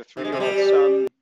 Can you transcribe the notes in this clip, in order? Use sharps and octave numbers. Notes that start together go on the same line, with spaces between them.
C3
G#3
C3
G3